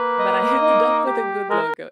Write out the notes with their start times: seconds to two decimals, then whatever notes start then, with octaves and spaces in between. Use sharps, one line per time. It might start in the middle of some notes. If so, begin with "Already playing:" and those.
Already playing: A#3 B4
0.19 D#5
0.62 D#4
1.06 G4
1.50 G#3 A#4